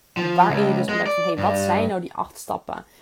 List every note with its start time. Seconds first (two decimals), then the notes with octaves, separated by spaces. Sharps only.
0.17 F3
0.49 C#2
0.89 G#3
1.07 D5
1.38 G2